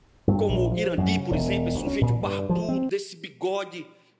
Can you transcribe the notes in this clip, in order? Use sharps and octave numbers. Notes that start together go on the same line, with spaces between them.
G2
A#1
F3
F#2
C#3
E1
D2
C#4
A#2
G2
F3
C4